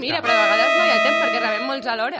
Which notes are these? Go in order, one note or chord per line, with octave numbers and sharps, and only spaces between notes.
D#5 E5